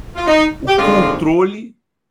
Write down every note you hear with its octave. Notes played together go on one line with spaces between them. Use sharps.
F4
D#4
G4
D#2 D3 F3 G#3 C4 F4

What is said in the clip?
o controle